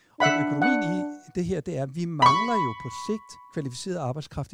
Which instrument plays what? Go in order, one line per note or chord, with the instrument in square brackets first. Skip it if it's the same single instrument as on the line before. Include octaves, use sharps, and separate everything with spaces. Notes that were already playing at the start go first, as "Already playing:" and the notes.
[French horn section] D4 [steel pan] E5 F#5 B5
[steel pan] F#5
[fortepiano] B5 C#6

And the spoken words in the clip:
Og økonomien i det her, det er, at vi mangler jo på sigt kvalificeret arbejdskraft